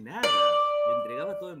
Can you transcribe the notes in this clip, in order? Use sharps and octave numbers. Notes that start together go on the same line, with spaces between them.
D5